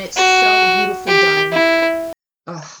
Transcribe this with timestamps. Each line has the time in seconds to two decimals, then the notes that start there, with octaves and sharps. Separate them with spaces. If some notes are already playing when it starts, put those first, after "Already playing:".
0.17 F#4
1.07 G4
1.52 E4